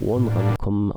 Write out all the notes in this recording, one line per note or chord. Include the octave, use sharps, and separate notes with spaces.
A2 D3 G3 A#3 D4